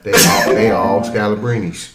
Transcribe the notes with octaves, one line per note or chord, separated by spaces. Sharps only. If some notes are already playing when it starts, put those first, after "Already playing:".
G5
A#3 D5 F5
C5 E5
A#2 C5 E5
G5
D5 F5
A#2 D5 F5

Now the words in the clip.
They all, they all Scalabrinis.